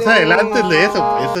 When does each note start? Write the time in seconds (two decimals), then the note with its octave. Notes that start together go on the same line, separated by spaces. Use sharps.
0.05 G#3 C5
0.28 A#4
0.51 G#3 G#4
0.74 G4
0.97 A#3 G#4